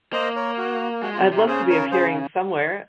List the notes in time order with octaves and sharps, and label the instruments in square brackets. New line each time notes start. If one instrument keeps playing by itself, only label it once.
[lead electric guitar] A#3 [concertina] C5 D#5
[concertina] A#4 C#5
F#4
[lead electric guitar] G#3 [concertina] F#4
[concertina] F4
[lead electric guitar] C3
[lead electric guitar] C3 [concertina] D#4
[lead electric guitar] C#3 [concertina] G#4 C5
[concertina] A#4 C#5
G#4 C5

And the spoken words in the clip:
I'd love to be appearing somewhere.